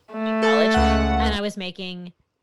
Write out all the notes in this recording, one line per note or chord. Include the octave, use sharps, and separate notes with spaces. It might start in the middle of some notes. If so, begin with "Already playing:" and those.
A3
A4
C#2 F#5